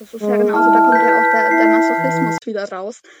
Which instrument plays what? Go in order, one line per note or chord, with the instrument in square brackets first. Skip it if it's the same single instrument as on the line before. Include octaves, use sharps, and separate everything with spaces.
[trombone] G#3
[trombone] E4 [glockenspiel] A5 F6
[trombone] B4 [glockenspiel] G6 B6
[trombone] E4 [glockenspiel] C7
[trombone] E3